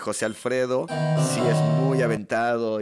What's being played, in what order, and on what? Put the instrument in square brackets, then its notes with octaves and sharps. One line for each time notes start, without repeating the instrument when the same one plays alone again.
[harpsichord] C6
D#3 E3 B3 G5
B2 D3 C4 D4
D3 D#3 F#3 E4 F4